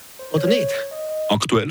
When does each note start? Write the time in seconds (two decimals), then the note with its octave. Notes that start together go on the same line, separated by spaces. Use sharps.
0.19 C5
0.38 C#5
0.91 D#5
1.09 D#5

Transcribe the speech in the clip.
Oder nicht? Aktuell